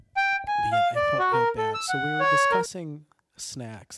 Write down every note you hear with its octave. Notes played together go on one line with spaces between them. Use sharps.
G5
G#5
F5
D5
F#4
A#4
A4
E6
F#5
C#5
A#4